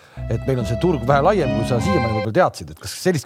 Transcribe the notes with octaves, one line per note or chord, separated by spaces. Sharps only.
B1 E5
C#2 G3
A#1 G#2 A#3
C#2 D#5 F#5
F2 G#2 G#3 C5 G5 C6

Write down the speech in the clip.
et meil on see turg vähe laiem, kui sa siiamaani võib-olla teadsid, et kas sellist